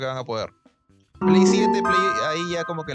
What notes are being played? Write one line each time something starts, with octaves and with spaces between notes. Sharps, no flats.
F#3 G3 F#4
A#3 G4 A5
E5 C6 D#6 G6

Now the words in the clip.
que van a poder. Play 7, Play, ahí ya como que